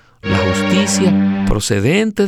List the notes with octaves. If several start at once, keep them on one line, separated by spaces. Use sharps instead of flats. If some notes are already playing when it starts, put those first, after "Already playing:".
G2 G3 A#4 C#5